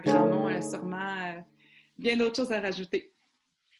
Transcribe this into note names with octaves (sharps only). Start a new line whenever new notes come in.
D3 A3 D#4 G#4 A#4 C#5